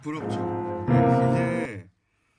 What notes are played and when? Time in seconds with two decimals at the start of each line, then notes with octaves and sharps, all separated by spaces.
0.20 G#2 F3 C4
0.88 C3 E3 A#3